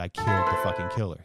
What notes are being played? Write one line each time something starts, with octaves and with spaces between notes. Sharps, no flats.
A4
E4
C5
B4